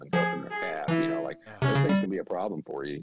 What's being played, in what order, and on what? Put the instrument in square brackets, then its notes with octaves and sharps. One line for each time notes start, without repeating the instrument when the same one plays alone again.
[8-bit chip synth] F3 [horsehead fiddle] G#4
[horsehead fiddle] G#4
[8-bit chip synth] E3 [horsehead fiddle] E4
[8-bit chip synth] C3 [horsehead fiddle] C#4
[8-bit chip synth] C#3
G3